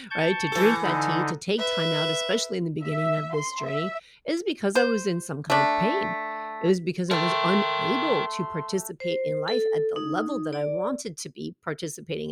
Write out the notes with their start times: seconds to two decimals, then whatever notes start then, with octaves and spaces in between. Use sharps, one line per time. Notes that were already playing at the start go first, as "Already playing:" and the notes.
0.11 A5 C#6 G6
0.52 E3 A4
0.83 D3 D#4
1.58 B4 E5
2.83 E5
3.35 C6
3.65 E5
4.75 C5
5.50 A3 D4
7.11 A3 A#4 G5 C6
9.00 C5
9.48 A4
9.96 D#4
10.53 D5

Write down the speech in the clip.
right, to drink that tea, to take time out, especially in the beginning of this journey, is because I was in some kind of pain. It was because I was unable to participate in life at the level that I wanted to be participating.